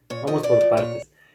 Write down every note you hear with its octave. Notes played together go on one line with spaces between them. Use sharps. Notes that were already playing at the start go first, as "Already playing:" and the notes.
A#2 C#5
F3 D#5
A#2 D5
F3
A#2 C#5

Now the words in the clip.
Vamos por partes.